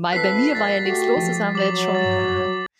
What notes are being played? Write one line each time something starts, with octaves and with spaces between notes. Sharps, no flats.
F2 F4 A4 B4 F#6 B6 C7
A#1 A6
A3 F#4 G4
F3
F#3 D6 F#7
A6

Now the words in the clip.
Mal bei mir war ja nichts los, das haben wir jetzt schon äh,